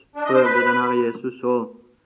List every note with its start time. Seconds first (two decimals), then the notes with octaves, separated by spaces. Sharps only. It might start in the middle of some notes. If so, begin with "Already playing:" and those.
0.16 D4
0.25 D#5
0.34 C5
0.44 B4